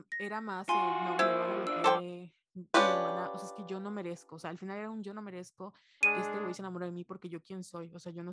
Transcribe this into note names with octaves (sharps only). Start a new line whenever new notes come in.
A#6
F4 F#4 G#5 C6
F3 A#3 E4 C5 E6
D4 F4 E6
G2 A4 C5 G5 D6 E6
C#4 D4 F4 G4 B4
G#3 D4 G#4 D#7